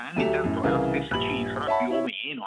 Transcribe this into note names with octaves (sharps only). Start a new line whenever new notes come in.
D2 F#3 A3 G4 E7 F7
F#2 A2
C2 C#3 E3 A#4 F5
A#1 G2 B5 F#7
C#5 E5 F#5 A5 B5
E4 C#5 E5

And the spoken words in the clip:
anni, tanto è la stessa cifra più o meno,